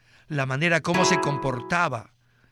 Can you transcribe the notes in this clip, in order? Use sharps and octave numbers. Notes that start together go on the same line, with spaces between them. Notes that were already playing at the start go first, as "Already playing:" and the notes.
F#3 E4 G#4 B4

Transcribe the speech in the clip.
la manera como se comportaba.